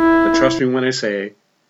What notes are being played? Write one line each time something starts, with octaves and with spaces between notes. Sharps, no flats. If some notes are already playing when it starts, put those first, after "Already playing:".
Already playing: E4